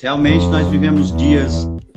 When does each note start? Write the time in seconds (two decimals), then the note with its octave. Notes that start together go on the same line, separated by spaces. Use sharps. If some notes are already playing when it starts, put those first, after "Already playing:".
0.24 F2
0.68 F#2
1.12 E2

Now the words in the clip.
Realmente nós vivemos dias